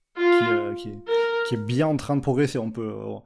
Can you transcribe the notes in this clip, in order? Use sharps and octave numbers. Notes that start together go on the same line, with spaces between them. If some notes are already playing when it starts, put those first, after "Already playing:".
F4
A#4